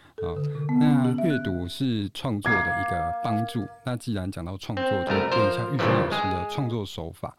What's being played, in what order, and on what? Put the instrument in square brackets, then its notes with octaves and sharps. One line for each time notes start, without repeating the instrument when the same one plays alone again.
[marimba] A4
D3
C3
B3
C#4
G4
E5
F#6
[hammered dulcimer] A#3 F5 [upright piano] D6 G#6 C7
[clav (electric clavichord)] C4
C2 F#2 A3 A#4
F3 A#4 C5
G2 A#2 C#3 E3 F3
G#3 G#4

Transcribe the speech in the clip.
好。那阅读是创作的一个帮助。那既然讲到创作，就问一下玉轩老师的创作手法。